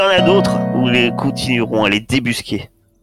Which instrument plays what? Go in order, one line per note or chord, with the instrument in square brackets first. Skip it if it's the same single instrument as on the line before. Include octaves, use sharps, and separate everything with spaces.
[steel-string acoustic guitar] B2 F#3 A3 D#5 F#5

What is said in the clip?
en a d'autres, nous les continuerons à les débusquer.